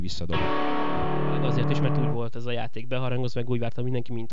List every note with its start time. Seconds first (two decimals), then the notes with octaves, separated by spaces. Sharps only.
0.34 D3 F#3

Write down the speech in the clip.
visszadobja. Főleg azért is, mert úgy volt ez a játék beharangozva, meg úgy várta mindenki, mint